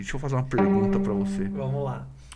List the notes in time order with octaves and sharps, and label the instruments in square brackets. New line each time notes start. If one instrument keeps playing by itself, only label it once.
[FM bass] G3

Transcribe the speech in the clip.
Deixa eu fazer uma pergunta pra você. Vamos lá.